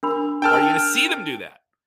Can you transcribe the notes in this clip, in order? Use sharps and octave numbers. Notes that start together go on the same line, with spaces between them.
D4 A#4 B5
D4 A#4 G5 A5 F6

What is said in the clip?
Are you going to see them do that?